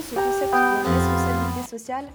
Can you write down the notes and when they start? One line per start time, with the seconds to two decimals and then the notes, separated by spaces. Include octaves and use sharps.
0.16 G4 G5 A#5
0.52 B3 G5
0.85 F2 F4